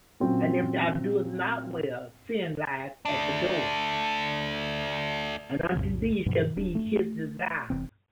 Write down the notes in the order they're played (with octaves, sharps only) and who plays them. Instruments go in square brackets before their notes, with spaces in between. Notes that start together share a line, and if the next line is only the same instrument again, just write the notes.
[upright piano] A#2 F#3 C4 C#4
[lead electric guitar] A3 D4
[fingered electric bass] B1 F2 A2 C#3
G2 B2 F3
D1 D4
A3
E1 E2 C3 C4